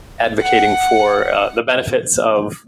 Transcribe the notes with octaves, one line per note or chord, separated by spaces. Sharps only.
F#5